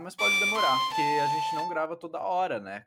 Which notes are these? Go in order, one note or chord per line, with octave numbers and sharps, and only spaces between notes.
D6
C6
A5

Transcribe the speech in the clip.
Mas pode demorar, porque a gente não grava toda hora, né?